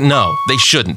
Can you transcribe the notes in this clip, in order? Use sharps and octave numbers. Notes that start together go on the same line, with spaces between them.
C#6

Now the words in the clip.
No, they shouldn't.